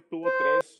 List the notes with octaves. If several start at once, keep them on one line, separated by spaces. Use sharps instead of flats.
C5